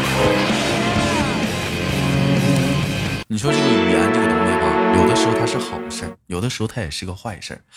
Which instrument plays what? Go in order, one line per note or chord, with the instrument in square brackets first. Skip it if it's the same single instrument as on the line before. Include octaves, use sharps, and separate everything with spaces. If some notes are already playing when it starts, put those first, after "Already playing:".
[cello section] A#3 D#4 G#4 A4 B4 C5
G#3 A3 D4 E4 F4 D5
[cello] C#3 F#3
[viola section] F#3 A#3 [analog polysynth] E4 A4 A5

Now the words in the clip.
你说这个语言这个东西吧，有的时候它是好事儿，有的时候它也是个坏事儿。